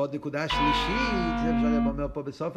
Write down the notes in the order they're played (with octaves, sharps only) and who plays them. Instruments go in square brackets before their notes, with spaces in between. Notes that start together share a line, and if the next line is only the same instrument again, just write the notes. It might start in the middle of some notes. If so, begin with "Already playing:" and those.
[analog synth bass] G1 [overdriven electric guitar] A#3 B5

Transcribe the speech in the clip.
עוד נקודה שלישית, זה מה שהרב אומר פה בסוף